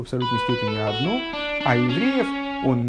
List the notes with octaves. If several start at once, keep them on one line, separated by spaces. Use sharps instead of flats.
B4
B4
A4
F#4
E4
D4
D4
C#4